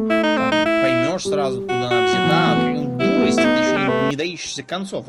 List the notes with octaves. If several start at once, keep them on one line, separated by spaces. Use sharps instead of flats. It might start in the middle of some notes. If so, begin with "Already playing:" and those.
Already playing: A3
E4
D#4
C4
D#4
E4
G3
F#4
F#4
F#3
E3
F#3
A3
B3
G3 E4
B3
A3
E4
B3 D#4
G4
G3
A3 B4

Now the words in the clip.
там поймешь сразу, откуда она взята, а какая-нибудь дурость, это еще не, не доищешься концов,